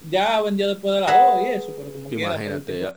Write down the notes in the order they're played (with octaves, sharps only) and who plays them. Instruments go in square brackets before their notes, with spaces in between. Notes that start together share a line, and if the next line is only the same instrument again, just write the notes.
[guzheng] G#4 B4 E5 F#5 A#5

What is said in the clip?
Ya vendió después de la 2 y eso, pero como Que quiera, imagínate,